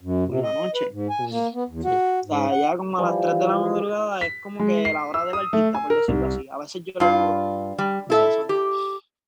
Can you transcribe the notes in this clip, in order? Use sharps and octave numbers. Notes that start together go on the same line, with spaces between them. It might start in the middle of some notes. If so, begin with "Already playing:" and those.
F#2
C3
D#5
B4
G#2
G#5
A#3
B3
E2
F#4
G#2
F#5
E3 F3 G3
B6
G#3
C7
E6
D#6
A3
G#5
A#4
C2
G2 F4
G3
E4 A4 E5
G4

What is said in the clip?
por la Mm. noche. mm, sí, O sea, ya como a las 3 de la madrugada es como que la hora del artista, por decirlo así. A veces yo le digo mm, eso.